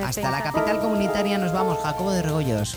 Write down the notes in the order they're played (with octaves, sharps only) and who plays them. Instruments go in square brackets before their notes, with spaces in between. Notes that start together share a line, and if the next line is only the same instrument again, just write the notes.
[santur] A#5 D6
D#4 E4 A4 A#4
G#4 F5
A4